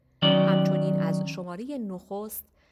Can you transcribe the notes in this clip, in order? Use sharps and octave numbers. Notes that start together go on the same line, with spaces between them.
D#3 F#3 C#4 D5